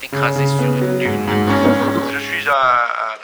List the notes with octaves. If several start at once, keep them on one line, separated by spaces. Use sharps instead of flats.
C#3
C#3
B3
F#3
G#2
G#2
C#4